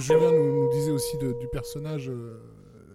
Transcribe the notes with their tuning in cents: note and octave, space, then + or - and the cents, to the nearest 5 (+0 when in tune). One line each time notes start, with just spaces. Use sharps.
A#4 +35